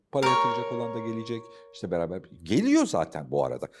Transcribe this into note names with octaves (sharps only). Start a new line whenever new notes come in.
A#4 C#5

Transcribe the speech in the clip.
Para yatıracak olan da gelecek. işte beraber geliyor zaten bu arada.